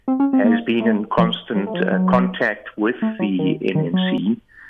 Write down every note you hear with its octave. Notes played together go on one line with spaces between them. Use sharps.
C4
C#4
C4
A#3
A3
F3
F#3
A3
F3
F#3
F#3
A3
F#3
D#3
D#3
F#3